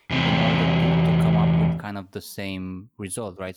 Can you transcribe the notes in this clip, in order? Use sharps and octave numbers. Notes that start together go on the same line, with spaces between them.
E2 C3